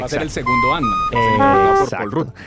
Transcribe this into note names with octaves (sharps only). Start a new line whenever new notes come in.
C6
D#6
B5
C#4
G4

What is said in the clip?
va a ser el segundo Ant-Man, que va a ser interpretado por Paul Rudd.